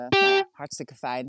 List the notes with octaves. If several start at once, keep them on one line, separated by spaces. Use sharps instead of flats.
G4